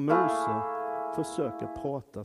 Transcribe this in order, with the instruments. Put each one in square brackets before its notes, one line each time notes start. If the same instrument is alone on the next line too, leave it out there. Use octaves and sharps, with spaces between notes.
[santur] A3 A#3 E4 G#4